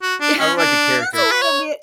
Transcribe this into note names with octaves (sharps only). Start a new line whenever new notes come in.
F#4
D4
C#4
D4
E4
B4
C#5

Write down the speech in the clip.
I don't like the character. Just a little bit.